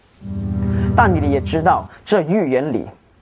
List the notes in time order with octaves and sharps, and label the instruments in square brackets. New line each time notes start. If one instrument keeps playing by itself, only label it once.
[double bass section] E2 G2 A#2 G3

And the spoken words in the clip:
但你也知道，这预言里，